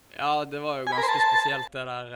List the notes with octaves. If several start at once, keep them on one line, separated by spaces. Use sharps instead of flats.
G#5
B5
A#4
C5
A5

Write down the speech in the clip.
Ja, det var jo ganske spesielt, det der.